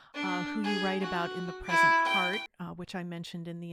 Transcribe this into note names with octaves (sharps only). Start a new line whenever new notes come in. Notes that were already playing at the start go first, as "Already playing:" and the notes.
D4
G#4
F#4
E4 D6
G5